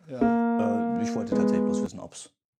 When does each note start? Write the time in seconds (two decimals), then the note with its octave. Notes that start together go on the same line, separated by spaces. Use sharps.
0.21 A#3
1.32 G#3 B3